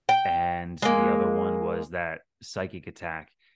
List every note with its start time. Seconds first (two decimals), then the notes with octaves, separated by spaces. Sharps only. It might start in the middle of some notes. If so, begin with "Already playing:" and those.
0.09 G5
0.82 G#3 A#3